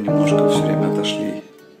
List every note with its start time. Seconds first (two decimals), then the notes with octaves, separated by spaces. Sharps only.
0.08 D#3 D4
0.31 G#3
0.55 D#3 D#4
0.79 G#3